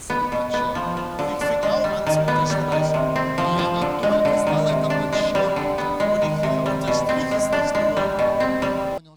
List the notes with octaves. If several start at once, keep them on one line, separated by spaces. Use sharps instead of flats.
B3
B2
B3
F3
F3
D3
D4
G#3
G3
D#3
B3
G3
D#3
C3
C4
F3
F3
D3
G#3
D3
D#3
C3
D4
G#3
G3
D3
B3
G#3
D#3
C3
G3
B2
C4
G#3
D4
G#3
G3
B2
C4
G3